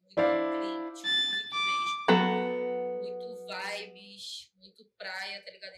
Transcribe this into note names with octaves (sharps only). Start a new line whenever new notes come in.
D4 E4 C5 D5 F5
A6
D6
F#3 B3 A4